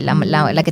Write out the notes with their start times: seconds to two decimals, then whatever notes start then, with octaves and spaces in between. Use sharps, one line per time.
0.05 C3
0.10 G3
0.15 F3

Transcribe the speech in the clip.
la, la- la que